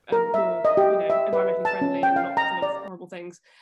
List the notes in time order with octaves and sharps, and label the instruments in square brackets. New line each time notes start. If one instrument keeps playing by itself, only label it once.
[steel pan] A#4
E5
D#5
G4
E5
B4
A5
C#4
G5
F5
A#5
D5